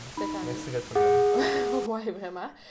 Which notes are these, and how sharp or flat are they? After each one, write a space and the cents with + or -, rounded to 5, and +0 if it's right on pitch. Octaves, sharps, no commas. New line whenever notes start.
D#4 +0 B5 +0
G#4 -15 F#5 -15 D6 +0